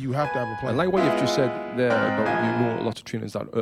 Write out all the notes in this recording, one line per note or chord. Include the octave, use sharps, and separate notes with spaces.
B4 G#5
G#3 B3 E4 F4
G#2 C4 G5 F6 F#6
A#1 F4 G#5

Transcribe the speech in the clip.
You have to have a plan. And like what you've just said there about you know lots of trainers that are